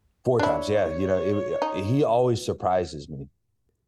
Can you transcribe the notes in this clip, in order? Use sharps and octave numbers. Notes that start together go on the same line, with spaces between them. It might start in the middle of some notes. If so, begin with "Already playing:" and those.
D4 E4 C#5
D#4